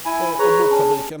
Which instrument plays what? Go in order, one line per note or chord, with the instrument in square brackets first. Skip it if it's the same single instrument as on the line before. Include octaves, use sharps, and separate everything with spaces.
[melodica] E4 G#5
[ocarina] G#4 [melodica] B4 C#5 A#5
[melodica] C#4 D4